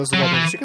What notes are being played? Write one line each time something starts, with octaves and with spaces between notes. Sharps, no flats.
F#3
F3
E3